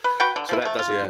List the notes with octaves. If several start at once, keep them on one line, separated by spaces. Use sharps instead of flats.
B4
F#4 B4 F#5 G5
D3
F3 C4 E4
C3 A3
F4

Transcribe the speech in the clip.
so that doesn't Yeah.